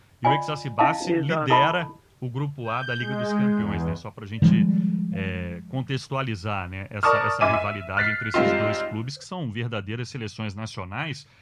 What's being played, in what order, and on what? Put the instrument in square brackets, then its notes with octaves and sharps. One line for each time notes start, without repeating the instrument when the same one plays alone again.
[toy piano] F4 D5 D#5 G#5
C#4 E4 D#5 F5 A5
E4 A4 D#5 A5 B5
[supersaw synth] G6
G#3
E2
[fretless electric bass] D#3 F3 G3 G#3
[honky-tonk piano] A#4 D5 A5 C#6 D#6 F6
F#2 E5 G#5 D6 D#7
E5
F6 F#6 A6 B6 C7
G3 G#3 C4 D#4 F4